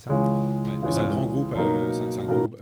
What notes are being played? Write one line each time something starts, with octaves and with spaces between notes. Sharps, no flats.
C#2 C#3 E3 G#3 C#4
C#2 C#3 E3 G#3 C#4
B2 F#3 A#3 D#4 A#4
B2 F#3 A#3 D#4 A#4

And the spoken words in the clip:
ça? Ouais, mais c'est un Euh, grand groupe. euh, c'est un, grand groupe.